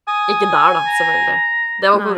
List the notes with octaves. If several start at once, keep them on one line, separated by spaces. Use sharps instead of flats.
G#5 D#6
A#5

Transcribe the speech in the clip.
ikke der, da, selvfølgelig. Det var på Nei.